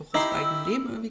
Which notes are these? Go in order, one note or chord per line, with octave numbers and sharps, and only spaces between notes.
D#4 E4 G4 C6 E6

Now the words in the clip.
auch aus beiden Leben irgendwie